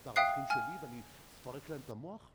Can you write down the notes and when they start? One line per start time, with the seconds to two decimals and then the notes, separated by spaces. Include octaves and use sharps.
0.16 E5 F5 G5 D#6 F#6 C7
0.50 G#5 F6